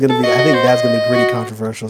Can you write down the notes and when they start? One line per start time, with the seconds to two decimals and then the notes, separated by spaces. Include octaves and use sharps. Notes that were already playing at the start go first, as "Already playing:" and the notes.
0.09 A4
0.23 F#4 D#5
0.38 D#5
0.54 C5
0.68 D#5
1.13 F#4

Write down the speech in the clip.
gonna be I think that's gonna be pretty controversial.